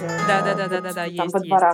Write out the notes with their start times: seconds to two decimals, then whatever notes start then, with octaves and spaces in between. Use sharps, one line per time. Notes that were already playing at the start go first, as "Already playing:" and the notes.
Already playing: A2 E3
0.09 A4
0.18 G#3 G#4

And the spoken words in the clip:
Да, да, да, да, да, да, там есть, во дворах.